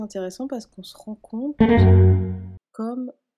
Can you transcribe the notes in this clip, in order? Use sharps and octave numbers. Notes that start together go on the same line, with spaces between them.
A3
A#3
F#2